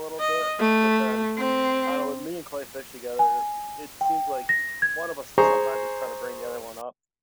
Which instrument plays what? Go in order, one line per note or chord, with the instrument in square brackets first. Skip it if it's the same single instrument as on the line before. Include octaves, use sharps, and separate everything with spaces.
[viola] D#5
A3
C4
[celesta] G#5
G5
A#6
G#6
[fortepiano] G#4 C5 G#5 A#5 C6 C#6